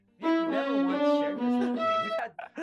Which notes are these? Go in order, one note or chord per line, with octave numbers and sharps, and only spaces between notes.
E4
C#4
D4
B3
E5